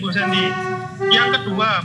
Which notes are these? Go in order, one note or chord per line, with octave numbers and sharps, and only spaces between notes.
F#4
G4
C3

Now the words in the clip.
Bu Sandy. Yang kedua,